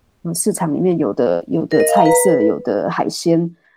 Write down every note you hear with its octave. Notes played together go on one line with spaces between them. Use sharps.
A#4
D#5
F5
A#5
B4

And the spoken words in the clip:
市场里面有的有的菜色，有的海鲜。